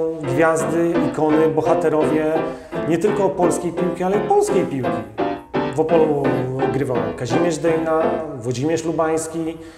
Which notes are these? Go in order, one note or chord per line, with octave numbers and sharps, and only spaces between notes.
F2 C3 F3
G2 F3 A3 C4
E2 C3 E3 B3 D4
D3 A3 E4 A4 C5
F3 C4 F4 B4
F2 C3 G3 B3 E4
E3 G3 C4 G4
F2 E3 A3
E2 D3 G3
B2 G3 D4 F4 A4
E3 G3 C4
D2 D3 F3
F2 E3 G3 C4
A2 E3 B3 F4 C5
E2 B2 G3 D4 F4
E2 D3 G3 D4 A4
C2 C3 F3 A3 C4
F2 D3 F3 B3 D4
D3 A3 E4 G4
G2 E3 B3
E3 B3 D4 G4 C5
F2 D3 F3
A2 F3 B3 F4 A4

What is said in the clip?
gwiazdy, ikony, bohaterowie nie tylko polskiej piłki, ale i polskiej piłki. W Opolu grywał Kazimierz Dejna, Włodzimierz Lubański,